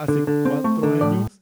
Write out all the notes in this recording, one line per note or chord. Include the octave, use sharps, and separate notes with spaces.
D3
D3
C4
A3
D3
A2 D5